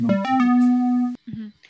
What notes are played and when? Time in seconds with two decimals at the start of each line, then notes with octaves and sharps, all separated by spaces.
0.09 G3
0.25 C4
0.40 B3